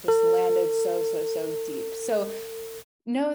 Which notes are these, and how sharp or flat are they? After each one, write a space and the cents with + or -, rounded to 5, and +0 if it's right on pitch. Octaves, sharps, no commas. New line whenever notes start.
A4 +45